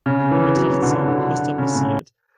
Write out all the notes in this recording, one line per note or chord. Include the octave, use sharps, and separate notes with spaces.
C#3
E3
F#3
F#3
D3
D3
D3
C#3
A2